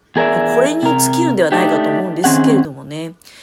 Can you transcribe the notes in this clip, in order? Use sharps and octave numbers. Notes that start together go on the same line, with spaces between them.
E2 G#4 A#4 D5 E5
C3 A#4
A3 D4 D#4 G4
D#3 C4 C#4 G#4 F#5